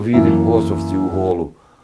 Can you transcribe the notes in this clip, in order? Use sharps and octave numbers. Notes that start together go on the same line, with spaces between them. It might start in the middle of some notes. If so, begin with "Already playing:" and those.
F#2 E3 A#3 E4